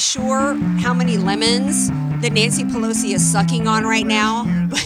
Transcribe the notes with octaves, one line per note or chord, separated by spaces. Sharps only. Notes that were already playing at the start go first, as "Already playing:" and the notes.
A3
D4
F3
F3
A3
D4
G3
C4
D3
D3
G3
C4
A3
C4
E3
E3
A3
C4
A3
C#4
F3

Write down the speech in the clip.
sure how many lemons that Nancy Pelosi is sucking on Over right now. last year, the